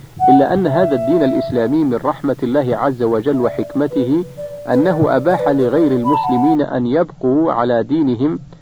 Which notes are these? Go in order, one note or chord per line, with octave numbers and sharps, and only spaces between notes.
F#5
E5
E5
D5
B4
D5
B4
D5
D5
B4
B4
D5
B5
A5
F#5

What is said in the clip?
إلا أن هذا الدين الإسلامي من رحمة الله عز وجل وحكمته أنه أباح لغير المسلمين أن يبقوا على دينهم